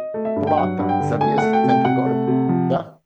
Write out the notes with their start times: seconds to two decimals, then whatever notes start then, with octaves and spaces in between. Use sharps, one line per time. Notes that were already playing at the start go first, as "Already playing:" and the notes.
Already playing: D#5
0.14 A3
0.25 E5
0.36 G2
0.47 G5
0.57 F#3 F#5
0.79 G2
0.89 G5
1.00 D3
1.21 A3 G#5
1.38 A3 F#5
1.53 G5
1.63 C3
1.69 G5
1.85 C3 F#5
2.06 A3
2.28 C3
2.49 F3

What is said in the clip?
плата за въезд в центр города. Да?